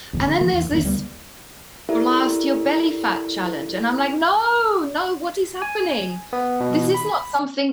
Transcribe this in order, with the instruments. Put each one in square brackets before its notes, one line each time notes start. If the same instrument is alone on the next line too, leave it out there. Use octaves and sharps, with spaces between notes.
[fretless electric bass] D1 E2
D3
E3 F3 A#3
E2 E3
D#1 F#2 D#3 A#3
D2 G3 B3
[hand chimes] E4 G4 A4 A#4 D5 E5
[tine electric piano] G#5
B3
B2
B5